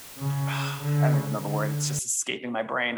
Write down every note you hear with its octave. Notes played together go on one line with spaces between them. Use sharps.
C#3
D3
C#3
D3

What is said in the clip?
I don't even know the word; it's just escaping my brain.